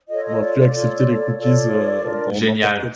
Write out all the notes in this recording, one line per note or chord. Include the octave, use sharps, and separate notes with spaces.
F4 A4 C#5 D#5
D#5
D5
D5
F4 A4 C#5
F4 A4 C#5 D5
D4 F4 A#4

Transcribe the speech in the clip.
On va plus accepter les cookies euh, dans Génial.